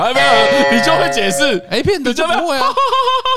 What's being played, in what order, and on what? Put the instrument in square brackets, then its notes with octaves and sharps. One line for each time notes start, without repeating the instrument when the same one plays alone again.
[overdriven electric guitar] C#5 F5